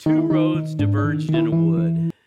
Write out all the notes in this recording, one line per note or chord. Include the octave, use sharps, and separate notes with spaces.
D#3 D#4
E4
D#3 D#4
D#3
G#2 D4
D4
D#3
D#3
E4
E3 E4
E3